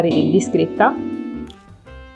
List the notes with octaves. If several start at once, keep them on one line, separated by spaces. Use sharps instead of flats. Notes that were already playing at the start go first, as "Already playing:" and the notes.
A#3 B3 C#4 D4 E4 F#4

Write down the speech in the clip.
reading di scritta.